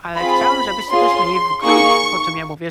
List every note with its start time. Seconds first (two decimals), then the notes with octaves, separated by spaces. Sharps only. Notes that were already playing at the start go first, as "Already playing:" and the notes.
0.17 C4 F4 G#4 B5
0.89 C#4 F4 G#4 C6
1.62 A#3 D#4 G#4 C#6